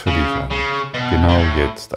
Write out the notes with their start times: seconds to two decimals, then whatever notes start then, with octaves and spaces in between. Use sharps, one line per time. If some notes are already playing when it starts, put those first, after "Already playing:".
0.07 C#3
0.51 C#3
0.94 B2
1.29 G#2
1.38 A2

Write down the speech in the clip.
für dich an? Genau jetzt,